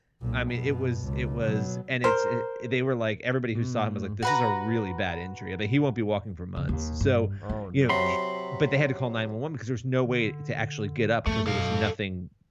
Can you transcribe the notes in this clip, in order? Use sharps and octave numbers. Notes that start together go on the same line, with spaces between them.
B1 A#2
F#2 B2
C#2
B2 F#3
A#4 C5 A#5
F#4 B4 A#5
C#3
D#2
G2
F#2
C3 F#3 B5 C6
D3
F#2 A3
B2 A4 F5